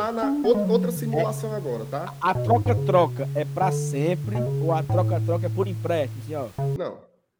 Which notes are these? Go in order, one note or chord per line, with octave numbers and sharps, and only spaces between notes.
C#4
D4
B3
G#3
F#3
F3
D3
C#3
B2
A2
G#2
G#2
C#3
B2
C#3
D3
A2
B2
C#3
A2
C#3